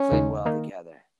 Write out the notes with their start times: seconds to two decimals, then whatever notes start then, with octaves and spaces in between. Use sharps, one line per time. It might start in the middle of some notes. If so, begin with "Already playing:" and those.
Already playing: C#4
0.11 D#2 C#3 G#3 D#4
0.45 D#3 A#3 D#4